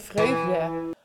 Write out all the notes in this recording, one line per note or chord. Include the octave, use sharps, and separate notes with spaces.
E3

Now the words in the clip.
vreugde